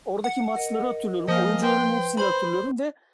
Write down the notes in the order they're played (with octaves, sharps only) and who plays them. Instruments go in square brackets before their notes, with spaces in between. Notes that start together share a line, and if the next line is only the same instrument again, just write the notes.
[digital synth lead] F#5
[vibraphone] A#4 D#5
[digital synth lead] F3 [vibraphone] A#3 A#4 G#5 [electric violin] D#5 F5
[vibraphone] B4 [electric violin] G5 C6
[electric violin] C5 [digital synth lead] B5